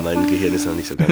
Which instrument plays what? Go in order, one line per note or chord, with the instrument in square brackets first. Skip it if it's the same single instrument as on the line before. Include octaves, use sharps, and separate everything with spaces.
[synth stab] D4